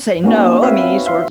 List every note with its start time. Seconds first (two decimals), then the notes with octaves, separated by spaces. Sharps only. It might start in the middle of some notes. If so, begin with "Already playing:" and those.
0.24 A#3 B3 C#4 D#4 F#4
0.62 C4 F#4 B4 C#5 E5 F5
1.06 E5 F5 C6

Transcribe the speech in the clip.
say no. I mean, he sort